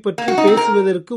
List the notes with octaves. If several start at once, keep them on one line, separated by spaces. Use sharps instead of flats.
A#3
F#4
D#4
C4
A#4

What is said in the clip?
பற்றி பேசுவதற்கு